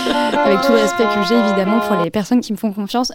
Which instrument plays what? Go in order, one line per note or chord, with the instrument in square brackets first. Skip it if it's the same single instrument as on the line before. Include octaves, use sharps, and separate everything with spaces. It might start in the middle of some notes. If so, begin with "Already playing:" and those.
Already playing: [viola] F4
[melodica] D4
[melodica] D4 [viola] F4
[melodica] C#4
C4
C#4
G#3
G3
[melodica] G#3 [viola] F4